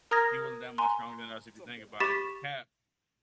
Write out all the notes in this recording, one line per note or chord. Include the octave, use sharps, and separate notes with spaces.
A#4 A#5 D#6 F6 G#6 A#6
G#5 A#5 C6
G4 B5 C#6 A6 B6 E7